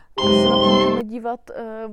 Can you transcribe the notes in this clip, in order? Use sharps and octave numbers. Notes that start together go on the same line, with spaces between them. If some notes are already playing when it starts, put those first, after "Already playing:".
F#2 C3 E3 G#3 D#4 G4 C6
G3 A3 A4